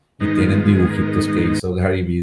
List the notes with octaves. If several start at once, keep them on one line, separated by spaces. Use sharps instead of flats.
G#2 D#3 G#3 B3 D#4
F4
F4
G#2 D#3 G#3 B3 G#4
A#4
D#4
G#2 D#3 G#3 B3